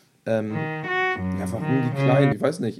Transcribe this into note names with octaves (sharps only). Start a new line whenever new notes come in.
D#3
F#4
F#2
D#3
C#3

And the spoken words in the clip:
Ähm, ja, warum die kleinen? Ich weiß nicht.